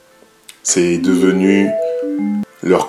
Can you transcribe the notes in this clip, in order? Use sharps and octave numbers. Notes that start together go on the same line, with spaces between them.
C4
G4
F#4
A4
E5
B4
D4
G#3